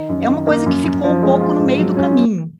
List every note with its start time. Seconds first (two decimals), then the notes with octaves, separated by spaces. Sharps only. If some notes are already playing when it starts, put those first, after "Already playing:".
Already playing: D#3 D#4
0.09 F#2
0.28 D#3
0.47 A#3
0.66 F#2
0.84 F#2
1.04 F3
1.22 G#3
1.41 F4
1.59 G#2
1.78 F#3
1.97 C#4